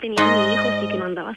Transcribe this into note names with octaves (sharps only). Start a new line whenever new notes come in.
G#2 D#5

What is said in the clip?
tenía a mi hijo, así que no andaba